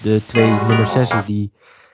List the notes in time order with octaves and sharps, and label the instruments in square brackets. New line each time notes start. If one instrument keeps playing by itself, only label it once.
[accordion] G3 G#3 F#4 [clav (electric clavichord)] G#4 B4
[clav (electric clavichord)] B3 A#4
F2
F2 E3 A#3